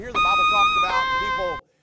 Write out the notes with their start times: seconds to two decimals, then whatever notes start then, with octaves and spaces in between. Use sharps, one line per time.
0.15 D#6
0.93 C5